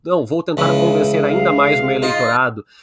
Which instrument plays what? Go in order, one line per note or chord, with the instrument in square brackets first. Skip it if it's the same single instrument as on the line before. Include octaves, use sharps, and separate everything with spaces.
[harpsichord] C#2 E3
[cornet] F5
[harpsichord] D#4 [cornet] F4